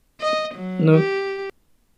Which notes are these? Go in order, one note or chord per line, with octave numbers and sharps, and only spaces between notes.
D#5
F#3
G4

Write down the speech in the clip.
Ne.